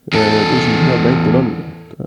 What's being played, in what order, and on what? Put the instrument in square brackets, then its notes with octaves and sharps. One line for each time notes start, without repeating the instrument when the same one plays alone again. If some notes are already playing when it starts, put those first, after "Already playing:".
[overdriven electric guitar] E2 A4